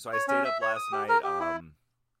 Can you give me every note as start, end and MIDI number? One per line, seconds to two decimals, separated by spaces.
0.13 0.26 73
0.28 0.43 61
0.45 0.58 76
0.62 0.72 73
0.76 0.92 87
0.92 1.03 67
1.09 1.18 70
1.23 1.39 67
1.40 1.56 64